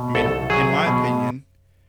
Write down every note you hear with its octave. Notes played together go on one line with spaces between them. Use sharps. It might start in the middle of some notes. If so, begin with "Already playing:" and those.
Already playing: B2
C2 A4
F#3 G#4
B2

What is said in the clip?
I mean, in my opinion,